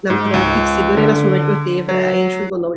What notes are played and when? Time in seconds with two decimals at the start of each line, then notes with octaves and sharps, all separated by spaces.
0.10 G#2
0.34 C#2
0.97 D3
1.89 F#3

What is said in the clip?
nem tudom, egy x időre, én azt mondom, hogy öt évre, én is úgy gondolom,